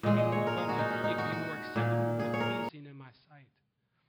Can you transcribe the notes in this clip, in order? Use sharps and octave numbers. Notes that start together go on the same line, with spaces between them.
A#2 G#3 D#5
D#5
C#5
A#4
G#4
F#4
D#4
C#4
D#4
F#4
F#4
A#2 A#3
G#4
C#5
A#4